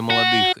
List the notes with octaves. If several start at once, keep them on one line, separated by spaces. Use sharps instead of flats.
F#4